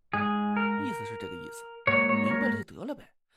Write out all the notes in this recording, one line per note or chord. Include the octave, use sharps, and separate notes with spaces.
G#2 G#3 G#4
A#4
G#2 F#3 A#3 C#5
C#5
C#5
A#4